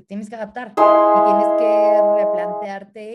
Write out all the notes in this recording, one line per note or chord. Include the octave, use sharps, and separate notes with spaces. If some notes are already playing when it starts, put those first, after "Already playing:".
G#3 E4 C6